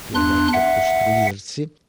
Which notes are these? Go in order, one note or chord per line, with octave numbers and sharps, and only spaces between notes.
E2 D4 C6 F#6
E5 F#5